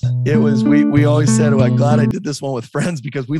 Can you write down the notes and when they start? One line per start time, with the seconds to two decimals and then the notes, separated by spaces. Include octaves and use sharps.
0.03 B2
0.34 A3
0.66 D4
0.96 B2
1.28 A3
1.59 B2
1.91 A3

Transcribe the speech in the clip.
it was. We we always said, well, "I'm glad I did this one with friends because we